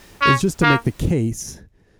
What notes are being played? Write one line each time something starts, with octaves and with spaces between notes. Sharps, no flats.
C#4
A#3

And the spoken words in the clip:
is just to make the case